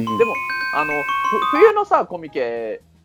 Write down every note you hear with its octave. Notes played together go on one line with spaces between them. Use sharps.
C6
D#7
C#7
G6
G6
E7
C#7
C#6
C6
D#6
G#5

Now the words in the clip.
でもあの冬のさコミケ